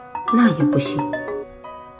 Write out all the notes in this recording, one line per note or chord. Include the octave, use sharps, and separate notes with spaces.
A#5
D6
C5
D4
C#5
G4
A#5
D#5
G#4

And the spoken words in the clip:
那也不行。